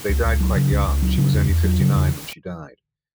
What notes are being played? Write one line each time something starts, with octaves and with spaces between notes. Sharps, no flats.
C#2
C#2
F#3
C#3
C#2
C#2
F#3
C#3
E2
E2
F#3
C#3
E2